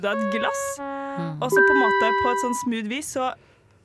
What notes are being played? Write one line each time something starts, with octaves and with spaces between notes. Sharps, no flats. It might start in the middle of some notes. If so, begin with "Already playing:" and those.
C#5
C#4
G4 B5 G6